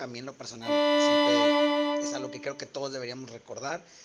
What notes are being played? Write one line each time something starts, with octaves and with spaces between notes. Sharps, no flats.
D4 B5